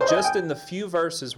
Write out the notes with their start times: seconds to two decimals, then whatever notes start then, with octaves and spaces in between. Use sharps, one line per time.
0.01 C5
0.08 D#5
0.16 G#5
0.24 G5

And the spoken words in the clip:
just in the few verses